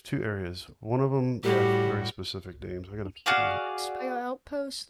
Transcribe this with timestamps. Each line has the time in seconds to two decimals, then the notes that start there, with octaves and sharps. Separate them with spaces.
1.44 A2 G3 F#4 G4
3.26 F#4 G#4 D5 F5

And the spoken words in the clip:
two areas. One of them they have very specific names. I gotta find it. Spire Outpost,